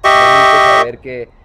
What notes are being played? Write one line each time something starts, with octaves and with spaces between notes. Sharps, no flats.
G4 D#5 E5 C#6